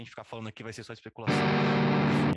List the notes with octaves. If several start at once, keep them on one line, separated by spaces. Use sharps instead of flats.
D3 G3 A#3 D4 F#4